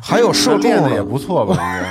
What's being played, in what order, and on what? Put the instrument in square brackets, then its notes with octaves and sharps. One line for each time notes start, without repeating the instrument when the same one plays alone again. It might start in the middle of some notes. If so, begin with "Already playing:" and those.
[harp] G#3 B3 C#4 D4 F4 G4